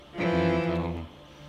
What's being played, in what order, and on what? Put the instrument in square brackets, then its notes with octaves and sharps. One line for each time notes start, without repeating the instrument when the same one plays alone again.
[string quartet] E3 F3